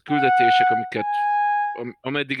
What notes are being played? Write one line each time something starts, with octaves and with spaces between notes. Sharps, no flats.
F#5
G#5